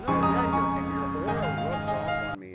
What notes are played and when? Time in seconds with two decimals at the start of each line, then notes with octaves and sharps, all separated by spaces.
0.07 F2 C#3 F3 G#3 G#5 C#6
0.23 A#5 D#6
0.38 A#5 D#6
0.53 G#5 C#6
1.27 G#2 D#3 G#3 D#5 G#5
1.42 F5
1.58 F5
1.73 D#5 G#5
1.88 D#5 G#5
2.08 F5